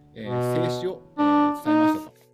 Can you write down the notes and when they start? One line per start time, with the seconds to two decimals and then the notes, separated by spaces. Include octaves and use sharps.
0.23 B2
1.19 D4
1.66 D#4